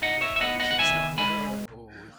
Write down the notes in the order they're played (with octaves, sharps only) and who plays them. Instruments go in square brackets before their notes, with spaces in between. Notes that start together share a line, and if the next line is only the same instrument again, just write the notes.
[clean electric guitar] D#4 D#5 F#5
C#5 E5
E5
B3 D#5 F#5
D#5 F#5
F#5
D#3 E5 G#5
G#3 G#5 B5